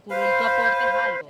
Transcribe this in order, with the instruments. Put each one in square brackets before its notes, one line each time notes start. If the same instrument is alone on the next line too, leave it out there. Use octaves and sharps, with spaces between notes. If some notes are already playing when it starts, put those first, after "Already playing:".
[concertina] B4 F5 [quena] C5